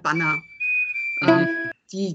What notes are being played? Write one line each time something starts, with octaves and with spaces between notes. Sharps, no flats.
D7
D#7
D#7
D7
E4 G#6